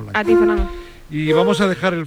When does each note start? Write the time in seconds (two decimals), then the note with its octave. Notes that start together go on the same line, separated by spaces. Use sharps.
0.25 F4
1.28 A#4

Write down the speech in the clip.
Blanco. A ti, Fernando. Y vamos a dejar el